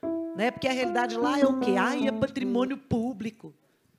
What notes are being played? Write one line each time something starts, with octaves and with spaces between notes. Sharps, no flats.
E4
F4
D4
C4
B3
A3
G3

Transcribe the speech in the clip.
Né? Porque a realidade lá é o quê? Ai, é patrimônio público.